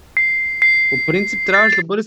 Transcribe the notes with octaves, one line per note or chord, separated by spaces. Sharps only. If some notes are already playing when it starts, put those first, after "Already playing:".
C7
C7
A6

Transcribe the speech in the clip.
По принцип трябваше да бъде Да.